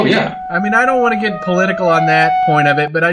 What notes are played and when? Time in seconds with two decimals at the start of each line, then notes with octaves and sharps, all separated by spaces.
0.14 F#5
1.29 D#5
1.59 E5
1.88 F#5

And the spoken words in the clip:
Oh, yeah. I mean, I don't want to get political on that point of it, but I